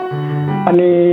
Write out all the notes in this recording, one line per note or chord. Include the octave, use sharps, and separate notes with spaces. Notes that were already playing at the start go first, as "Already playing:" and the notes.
Already playing: F#4 F#5
D3
D3
G3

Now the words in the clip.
אני